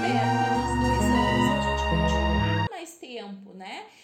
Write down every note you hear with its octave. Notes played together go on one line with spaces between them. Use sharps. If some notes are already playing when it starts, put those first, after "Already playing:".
Already playing: A#2 A#3 G5
B3
A#5
C#2 A#5
A#5
G#3
B5
C#2 A#5
E3
G#2